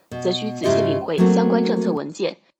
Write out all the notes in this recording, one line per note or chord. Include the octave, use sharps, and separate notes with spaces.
B2
G#2 C#3 E4 F4 G4 D#5
F#3 A3 A#3 C4 F#4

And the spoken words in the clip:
则需仔细领会相关政策文件